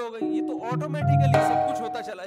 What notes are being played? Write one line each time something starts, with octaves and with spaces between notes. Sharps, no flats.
D#4 F#4
D#3
G2 C#3 F5
D#3 F#5